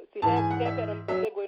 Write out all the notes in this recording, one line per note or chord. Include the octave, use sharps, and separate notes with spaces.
G#2 E3 A5
G#5
F#5
E5
F#3 E5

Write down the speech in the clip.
si he kefere legoy